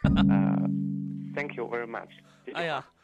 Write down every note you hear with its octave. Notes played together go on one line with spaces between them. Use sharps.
D3 G3 A3 C#4